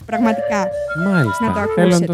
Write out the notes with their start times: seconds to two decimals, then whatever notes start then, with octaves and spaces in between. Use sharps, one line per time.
0.11 F5
0.23 C#5
0.37 D5
0.58 D5
0.74 D5
0.89 F6
1.01 E5
1.12 F6
1.26 B5
1.48 D#6
1.62 A4
1.78 C#5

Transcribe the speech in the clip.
Πραγματικά. Μάλιστα. Να το Θέλω ακούσετε.